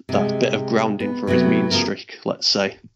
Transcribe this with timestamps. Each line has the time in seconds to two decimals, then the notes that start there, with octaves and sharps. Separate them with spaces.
0.09 C3 G#3
1.00 B3
1.27 C3 F#3 A3 B3
1.71 C#3 F3 A3 A#4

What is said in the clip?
that bit of grounding for his mean streak, let's say.